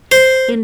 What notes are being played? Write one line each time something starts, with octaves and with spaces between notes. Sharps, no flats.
C5